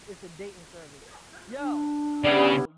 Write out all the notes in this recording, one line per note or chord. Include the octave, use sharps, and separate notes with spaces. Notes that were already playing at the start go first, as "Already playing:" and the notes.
D4
C#3 G3 B3 E4 D5